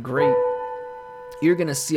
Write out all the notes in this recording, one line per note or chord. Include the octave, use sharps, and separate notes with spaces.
B4 A5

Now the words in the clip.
great, you're going to see